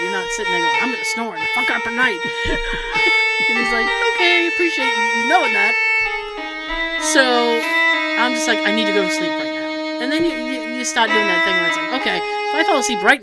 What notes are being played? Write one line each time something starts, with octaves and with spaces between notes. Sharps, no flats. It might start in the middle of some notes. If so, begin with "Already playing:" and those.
Already playing: A#4
A#4
A4
A4
A#4
A4
G4
A#4
A4
A#4
A4
G#4
D#4
E4
D#4
D#4
E4
D#4
D#4
E4
D#4
G#4